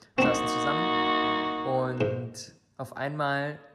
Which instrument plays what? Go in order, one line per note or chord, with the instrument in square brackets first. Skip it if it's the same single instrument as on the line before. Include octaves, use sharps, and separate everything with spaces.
[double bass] A#3 D#4 [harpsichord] C4 D4 [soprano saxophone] F#4
[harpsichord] G#2